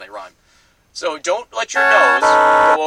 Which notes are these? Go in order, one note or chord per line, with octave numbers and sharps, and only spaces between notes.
C#4 C#5 F#5 A5
C#4 D#4 A4 B4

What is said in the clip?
they rhyme. So don't let your nose go